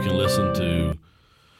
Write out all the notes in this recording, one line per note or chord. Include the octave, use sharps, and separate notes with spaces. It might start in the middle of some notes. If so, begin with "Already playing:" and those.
Already playing: C3 G3 C5
B3
D5
E2
G3
C3